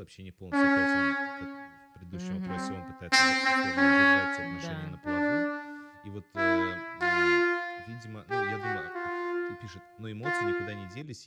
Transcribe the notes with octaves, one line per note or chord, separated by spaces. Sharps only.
C#4
C4
C4
C4
C#4
D4
E4
F4
G4
F#4
F4
F4